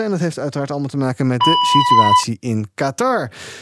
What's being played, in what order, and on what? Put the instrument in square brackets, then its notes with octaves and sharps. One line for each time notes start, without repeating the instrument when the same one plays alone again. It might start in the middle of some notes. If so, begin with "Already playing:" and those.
[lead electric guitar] B5